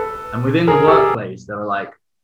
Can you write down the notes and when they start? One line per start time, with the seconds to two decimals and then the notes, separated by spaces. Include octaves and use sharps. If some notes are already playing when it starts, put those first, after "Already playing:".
Already playing: A4 B4
0.67 G#4 A#4
0.88 G4 A4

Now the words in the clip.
And within the workplace, there are like